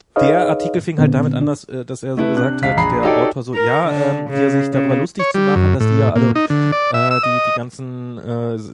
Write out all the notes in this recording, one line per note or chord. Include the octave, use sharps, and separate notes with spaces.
D#4 G#4 B4 C#5 D#5 F5
A#2 D3 B3 C4
D4
A3 E4 B4
C3 D4 F#6
C#2 F5 B6
A#1 G#4 A#5 B5 C7
D#4 F#4 G4 A4 C#5 D5
A#4
D3
C#3
C#3
C#5
G3
F#2
A2
A#2
D#4
D3
D5
E5
E6
D#5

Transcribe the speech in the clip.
der Artikel fing halt damit an, dass, äh, dass er so gesagt hat, der Autor so, ja, ähm, hier sich darüber lustig zu machen, dass die ja alle und äh, die die ganzen, äh,